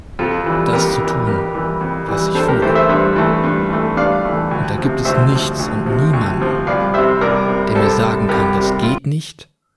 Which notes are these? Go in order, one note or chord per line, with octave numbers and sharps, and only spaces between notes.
F2 F4 A4
E3 G3
F2 G4 A#4
E3 G3
F2 G4 A#4
E3 G3
F2
E3 G3
G2 A4 C5
G4 A#4
E3 A3 A4 C5
C5 E5
G2 C5 E5
E3 A3
G2
E3 A3
G2 D5 F5
E3 A3
D2
C3 F3
D2 C5 E5
C3 F3
D2
C3 F3
D2
C3 F3
C2 D5 F5
C3 G3 C5 E5
C2 A#4 D5
C3 G3
C2 A4 C5
C3 G3
C2 G4 A#4
C3 G3
F4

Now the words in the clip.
das zu tun, was ich fühle. Und da gibt es nichts und niemanden, der mir sagen kann, das geht nicht